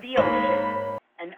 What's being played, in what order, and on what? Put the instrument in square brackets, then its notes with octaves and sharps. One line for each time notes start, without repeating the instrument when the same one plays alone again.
[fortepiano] G#2 A#3 [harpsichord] C5 [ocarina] C#5 [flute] B5